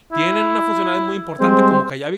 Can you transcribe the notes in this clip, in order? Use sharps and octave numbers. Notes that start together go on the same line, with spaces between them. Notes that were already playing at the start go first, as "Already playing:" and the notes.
E4
G3 G#3 C4 C5